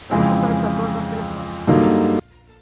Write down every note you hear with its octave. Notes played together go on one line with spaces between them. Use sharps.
F2 C#3 E3 G#3 C4
G2 D3 F#3 A#3 D#4